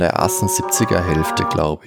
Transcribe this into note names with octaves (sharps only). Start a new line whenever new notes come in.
F#3
G3
C#5
G3
A#3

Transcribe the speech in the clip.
der ersten 70er-Hälfte, glaube